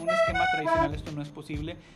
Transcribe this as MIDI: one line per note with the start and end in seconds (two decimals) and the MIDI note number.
0.08 0.30 76
0.34 0.59 78
0.65 0.85 64